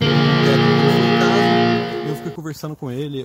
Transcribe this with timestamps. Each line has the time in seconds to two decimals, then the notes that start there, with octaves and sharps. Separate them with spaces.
0.02 D3 F3 A#3 G#4